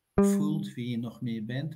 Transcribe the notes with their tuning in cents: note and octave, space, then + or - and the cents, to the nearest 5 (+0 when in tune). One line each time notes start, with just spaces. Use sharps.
G3 +30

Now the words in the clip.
voelt, wie je nog meer bent.